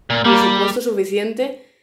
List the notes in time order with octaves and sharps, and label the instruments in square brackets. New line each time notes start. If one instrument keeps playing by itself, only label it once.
[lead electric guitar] A#2
[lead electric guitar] G3 [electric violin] A#3